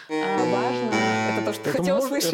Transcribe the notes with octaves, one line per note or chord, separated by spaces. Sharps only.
D#3
B2
A2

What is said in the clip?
важно, это то, что хотела мож- услышать.